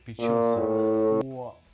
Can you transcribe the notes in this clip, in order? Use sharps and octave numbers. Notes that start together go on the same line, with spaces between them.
A#2
A2